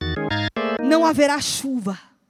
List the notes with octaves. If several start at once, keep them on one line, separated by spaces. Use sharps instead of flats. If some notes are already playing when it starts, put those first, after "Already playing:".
E2 D#3 F#4 A6
D#3 G#3 C#4 G#4
G#2 D#4 F5 A#5 G#6 A6
A3 A#3 G#4 C5 D5 E5
A#3 D#4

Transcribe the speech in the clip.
não haverá chuva,